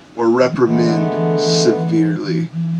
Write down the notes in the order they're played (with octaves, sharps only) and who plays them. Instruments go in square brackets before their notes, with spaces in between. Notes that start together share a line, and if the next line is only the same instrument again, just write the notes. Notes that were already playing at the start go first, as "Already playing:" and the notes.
[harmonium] D3 G#3 A3 B3